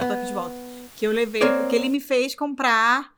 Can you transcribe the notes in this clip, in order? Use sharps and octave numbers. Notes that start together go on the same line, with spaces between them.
B3
A#3 C4 C#5 D5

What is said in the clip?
eu tô aqui de volta. Que eu levei, que ele me fez comprar.